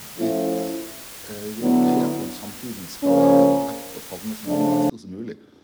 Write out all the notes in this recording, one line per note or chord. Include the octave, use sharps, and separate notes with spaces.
F3 A3 C#4 E4
D3 F#3 B3 E4
C#3 F3 A#3 C#4
C#3 F3 A3 D4